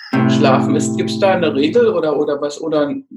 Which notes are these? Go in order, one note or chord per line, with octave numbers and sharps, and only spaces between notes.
A2 C3